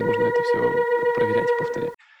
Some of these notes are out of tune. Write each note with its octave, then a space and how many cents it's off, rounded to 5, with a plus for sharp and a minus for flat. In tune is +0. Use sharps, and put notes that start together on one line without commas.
A#4 +45